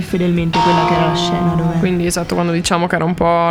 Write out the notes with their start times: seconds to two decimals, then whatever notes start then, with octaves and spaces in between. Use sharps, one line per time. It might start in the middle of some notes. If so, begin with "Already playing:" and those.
0.55 F3 A#5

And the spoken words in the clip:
fedelmente quella che era la scena dove Quindi esatto, quando diciamo che era un po'